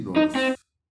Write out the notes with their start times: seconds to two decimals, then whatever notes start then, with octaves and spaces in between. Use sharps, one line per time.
0.17 D#4
0.35 C4